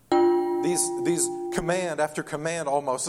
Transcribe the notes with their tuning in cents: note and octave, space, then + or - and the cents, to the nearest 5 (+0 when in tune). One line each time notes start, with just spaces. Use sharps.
D4 +0 F4 +0 G5 +0